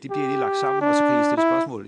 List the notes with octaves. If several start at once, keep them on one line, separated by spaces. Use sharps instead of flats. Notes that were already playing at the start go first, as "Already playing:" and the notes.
G4
D4
E4